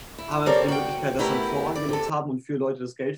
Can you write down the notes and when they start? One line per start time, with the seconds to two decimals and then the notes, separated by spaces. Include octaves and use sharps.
0.18 E4
0.46 G3 C4 A4 A#4 C#5 D5
0.68 F#4 G5
1.19 A3 B3 E4 G4 A#4 B4
1.75 D5
1.89 C3 A4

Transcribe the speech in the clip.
haben einfach die Möglichkeit, dass sie einen Fonds angelegt haben und für Leute das Geld